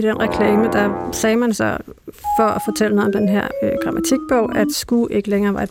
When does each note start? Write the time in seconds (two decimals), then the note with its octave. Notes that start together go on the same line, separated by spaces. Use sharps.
0.14 B1 F2
2.24 G#5
2.66 D#4
2.98 G4
3.16 D#5
3.27 C5
3.52 C#5
3.77 E4
4.11 D#4
4.36 B3
4.52 D4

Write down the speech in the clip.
den reklame, der sagde man så, for at fortælle noget om den her øh, grammatikbog, at sku ikke længere var et